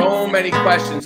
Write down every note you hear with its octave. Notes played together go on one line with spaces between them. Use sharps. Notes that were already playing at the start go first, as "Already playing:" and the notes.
Already playing: F3 G#3 C#4 F5
A#2 G#3 B3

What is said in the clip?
so many questions.